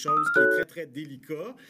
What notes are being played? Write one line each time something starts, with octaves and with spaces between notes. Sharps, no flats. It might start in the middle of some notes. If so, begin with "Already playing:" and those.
D#6
E6
F6
D#4 F#4 A4 C#5 F#6